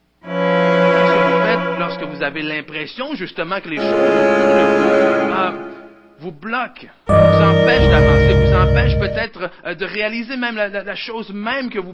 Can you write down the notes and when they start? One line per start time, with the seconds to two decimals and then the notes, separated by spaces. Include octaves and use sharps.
0.25 F3 C#4 E4 B4
3.77 A2 C#3 G#3 C#4 F4
7.09 G2 E3 A#4 D5 D#5
7.76 F#1 C2 G#2